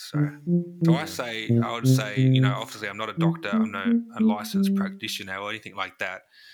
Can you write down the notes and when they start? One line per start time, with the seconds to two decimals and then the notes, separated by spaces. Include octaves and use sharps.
0.14 D3
0.47 F3
0.82 E3
1.49 A#2
1.84 C3
2.17 C3
3.18 E3
3.53 A3
3.86 A#3
4.20 A3
4.54 G3